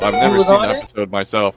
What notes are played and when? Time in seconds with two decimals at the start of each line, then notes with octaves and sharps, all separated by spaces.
0.02 A#4
0.13 F#5
0.25 A5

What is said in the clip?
I've never seen on the it? episode myself.